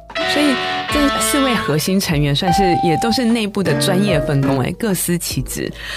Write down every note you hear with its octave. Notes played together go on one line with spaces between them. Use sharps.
F#4 E5
A3
G5
C#3 A#3 D4
D#5
C#3 G3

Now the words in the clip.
所以这四位核心成员算是也都是内部的专业分工，哎，各司其职。